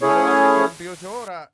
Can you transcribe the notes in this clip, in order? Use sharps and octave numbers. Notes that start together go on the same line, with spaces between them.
A3 C#4 E4 G#4 C#5